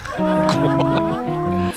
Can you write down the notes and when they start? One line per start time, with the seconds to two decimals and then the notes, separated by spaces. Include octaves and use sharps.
0.19 F#3 D#4
0.36 D#2
0.54 C#3 E4
0.73 D#2
0.91 G#3
1.09 B3
1.27 D#3 F4
1.45 F#2